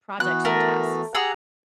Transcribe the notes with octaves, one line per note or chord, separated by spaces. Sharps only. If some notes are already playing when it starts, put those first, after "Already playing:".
E3 B3 F#4 F#6
A3 A#4
G4 G#4 F#5 A#5 E6